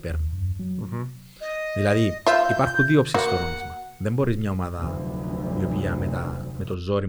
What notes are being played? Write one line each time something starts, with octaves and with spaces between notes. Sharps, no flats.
D#2
F#2
F#3
D#5
F4 E5 G6
A#3 F#4 F#5
F1 D2 F#3